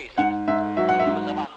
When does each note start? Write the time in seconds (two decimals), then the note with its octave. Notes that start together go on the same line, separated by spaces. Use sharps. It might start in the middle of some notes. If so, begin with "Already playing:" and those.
0.18 G#2 F#5
0.48 G#2 E5
0.77 F#3 E5
0.89 F#5
1.00 E5
1.07 G#2